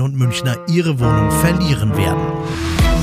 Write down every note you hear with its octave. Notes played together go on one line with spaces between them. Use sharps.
F3
D2 D#3
D3 E3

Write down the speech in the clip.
und Münchner ihre Wohnung verlieren werden.